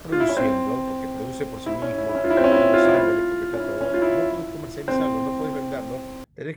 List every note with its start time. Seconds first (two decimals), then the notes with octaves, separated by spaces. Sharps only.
0.12 F4
0.20 E4
0.29 C#4
0.37 C4
1.66 E4
1.82 C#4
1.98 E4
2.09 E4
2.15 C#4
2.24 F4
2.30 E4
2.37 C4
2.44 C#4
2.52 E4
2.74 F4
2.85 E4
2.95 F4
3.54 C#4
3.60 E4
3.81 C#4
3.94 F4
4.02 E4
4.88 C4